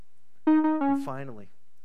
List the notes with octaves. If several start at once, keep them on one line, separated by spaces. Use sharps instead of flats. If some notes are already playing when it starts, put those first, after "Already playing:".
D#4
D#4
C#4